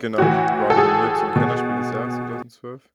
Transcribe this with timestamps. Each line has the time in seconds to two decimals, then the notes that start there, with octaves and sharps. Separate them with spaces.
0.18 A2 E3 F#4
0.70 A4
0.77 G#4
1.36 B2